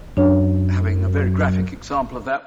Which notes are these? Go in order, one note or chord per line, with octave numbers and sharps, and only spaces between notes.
F#2 D4 C#5